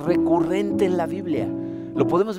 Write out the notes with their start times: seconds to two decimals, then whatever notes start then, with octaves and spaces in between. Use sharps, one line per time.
0.06 E2 E3 C#4 E4
0.69 G#2 G#3 C#4 E4
1.31 B2 F#3 C#4 E4
1.95 B2 F#3 E4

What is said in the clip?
recurrente en la Biblia. Lo podemos